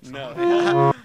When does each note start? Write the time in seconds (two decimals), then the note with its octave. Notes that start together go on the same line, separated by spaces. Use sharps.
0.37 F4
0.68 C#3